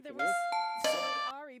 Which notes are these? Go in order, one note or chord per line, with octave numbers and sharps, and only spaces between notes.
F5
A5
D5 D#5 F#7